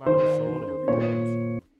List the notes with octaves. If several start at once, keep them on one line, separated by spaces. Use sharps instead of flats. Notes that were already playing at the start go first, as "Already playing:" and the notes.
D#3 C5
D#3
A#2 C#5